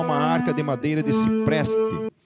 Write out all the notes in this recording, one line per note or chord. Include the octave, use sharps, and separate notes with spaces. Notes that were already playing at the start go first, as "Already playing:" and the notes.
Already playing: B3
A3
A3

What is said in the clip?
uma arca de madeira de cipreste,